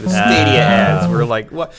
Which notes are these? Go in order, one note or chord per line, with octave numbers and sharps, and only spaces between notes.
F#3
A#3
G#2
D#3
G3
D#3
F3
D3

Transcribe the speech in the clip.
The Stadia Ah. ads were like what?